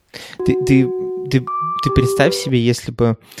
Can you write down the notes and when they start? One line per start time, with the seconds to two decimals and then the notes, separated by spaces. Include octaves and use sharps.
0.40 F#4
1.47 D6
1.89 G4
2.27 B4